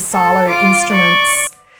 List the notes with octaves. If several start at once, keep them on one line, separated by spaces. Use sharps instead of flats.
A4
F4 D6
D5 C#6